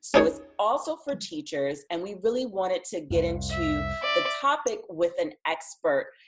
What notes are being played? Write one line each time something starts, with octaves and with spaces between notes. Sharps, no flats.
C#4 D#4 G#4 C#5
C2 F2
E5
D5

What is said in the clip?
So it's also for teachers. And we really wanted to get into the topic with an expert